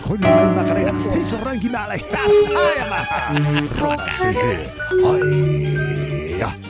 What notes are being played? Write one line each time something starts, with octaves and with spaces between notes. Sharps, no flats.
G#2 F#3 D4 E5
G#4
D5
G#5
D3
D4
F6
F#4
B4
F#6
F#4
D3
G6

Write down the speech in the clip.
Julio May Macarena, Hizo Ronqui Mala, Hasa Yamaha, Roma Sige, Ay.